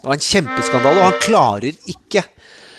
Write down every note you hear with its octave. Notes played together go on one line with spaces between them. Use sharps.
C4 A#4 D5